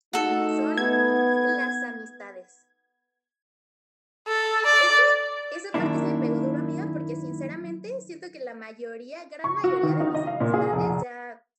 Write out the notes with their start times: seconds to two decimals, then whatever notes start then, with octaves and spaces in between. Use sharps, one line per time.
0.13 A3 D#4 F#4 A4
0.77 B3 G#6
4.28 A4
4.66 D5
5.74 F#2 A#2 D#3 A#3 D4 E4
9.44 C#6
9.64 F#4
9.83 D#3
10.00 D#4
10.14 D#5
10.27 F5
10.40 A#2
10.53 G#4
10.73 F1